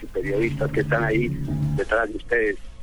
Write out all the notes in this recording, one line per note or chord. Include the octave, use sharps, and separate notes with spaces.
C#3
D2
D2
C#3
F3
D2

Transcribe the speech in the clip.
y periodistas que están ahí detrás de ustedes,